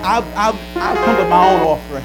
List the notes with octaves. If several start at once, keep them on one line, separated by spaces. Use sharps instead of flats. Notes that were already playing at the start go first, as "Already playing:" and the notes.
Already playing: D#4
F4
F#4
G#4
C5
A#4
G#4
D#4
F#4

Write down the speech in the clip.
I'll, I'll, I'll come with my own offering.